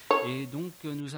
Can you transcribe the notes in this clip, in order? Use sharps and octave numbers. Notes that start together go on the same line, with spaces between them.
C#5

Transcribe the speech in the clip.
Et donc nous